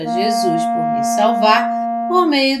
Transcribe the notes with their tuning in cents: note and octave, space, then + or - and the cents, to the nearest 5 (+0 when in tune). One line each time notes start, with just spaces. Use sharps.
A#3 -5